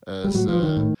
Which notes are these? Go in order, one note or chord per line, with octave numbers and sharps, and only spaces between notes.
G3
A2 F#3
F3
D#3
A2